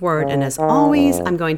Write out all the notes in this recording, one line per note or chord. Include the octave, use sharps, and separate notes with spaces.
C#3
D#3
F2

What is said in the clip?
word, and as always, I'm going